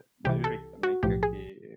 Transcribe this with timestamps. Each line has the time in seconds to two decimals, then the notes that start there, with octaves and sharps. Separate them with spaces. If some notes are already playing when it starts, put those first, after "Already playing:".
0.25 C2 C3 E3 G4
0.44 A4
0.83 F#4
1.03 B1 A2 F3 G4
1.23 G#4